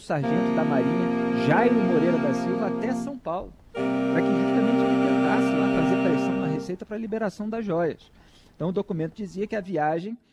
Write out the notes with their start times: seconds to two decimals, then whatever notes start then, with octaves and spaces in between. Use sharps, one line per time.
0.21 C3 F3 A#3
3.76 C3 G3 A#3 G4 A#4